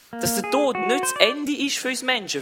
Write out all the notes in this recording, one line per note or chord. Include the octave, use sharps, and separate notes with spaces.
A#3
G#4
F#4
C5
D5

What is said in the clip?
Dass der Tod nicht das Ende ist für uns Menschen.